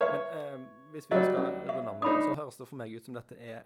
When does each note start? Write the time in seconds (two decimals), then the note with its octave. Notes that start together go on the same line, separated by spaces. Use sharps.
0.01 B4 C#5 E5
1.11 F#3 G3 C#5 D#5
1.37 C#4
1.69 E5
2.02 D4 D#4 C#5 B5 D#6